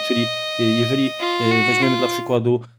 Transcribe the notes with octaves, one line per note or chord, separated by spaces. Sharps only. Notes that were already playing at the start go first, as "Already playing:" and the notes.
Already playing: D#5
F4
F#4
F4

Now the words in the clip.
Czyli jeżeli weźmiemy dla przykładu